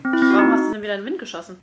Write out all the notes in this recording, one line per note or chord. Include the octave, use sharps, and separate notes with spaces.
C4
E4
C4
F#4
D#4